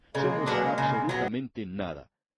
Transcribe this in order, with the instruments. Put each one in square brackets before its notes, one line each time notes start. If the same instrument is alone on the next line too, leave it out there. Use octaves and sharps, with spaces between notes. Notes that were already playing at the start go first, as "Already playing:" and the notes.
[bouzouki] C#3 [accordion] G#3 A#3
[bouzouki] F#3 B3 D4
C#3
F#3 B3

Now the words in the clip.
Somos absolutamente nada.